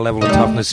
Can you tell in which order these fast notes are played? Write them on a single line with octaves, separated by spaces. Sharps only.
D#4 A3 G3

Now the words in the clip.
level of toughness.